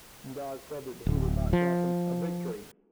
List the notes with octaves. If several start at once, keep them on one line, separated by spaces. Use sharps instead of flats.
D1
F3